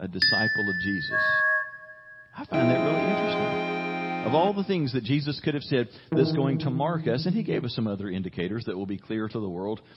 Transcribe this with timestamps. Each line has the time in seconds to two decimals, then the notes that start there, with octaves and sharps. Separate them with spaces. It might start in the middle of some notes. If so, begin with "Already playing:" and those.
0.22 A6
1.11 D#5 C#6 G#6
2.54 F3 G#3 C4 D#4 E4 G5
6.12 D#3 E3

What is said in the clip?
a disciple of Jesus. I find that really interesting. Of all the things that Jesus could have said that's going to mark us, and he gave us some other indicators that will be clear to the world